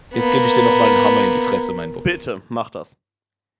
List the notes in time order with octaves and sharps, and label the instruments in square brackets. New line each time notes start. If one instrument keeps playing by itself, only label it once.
[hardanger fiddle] A#3 B3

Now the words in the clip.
Jetzt gebe ich dir nochmal einen Hammer in die Fresse, mein Bub. Bitte, mach das.